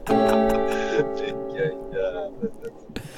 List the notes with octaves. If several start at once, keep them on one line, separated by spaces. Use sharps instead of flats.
A3 C#4 G4